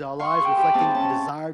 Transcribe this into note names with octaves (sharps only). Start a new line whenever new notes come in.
F5 C6 C#6
G#4 G5
G4 E5 B5
C4 G#4 A5
C#4 A5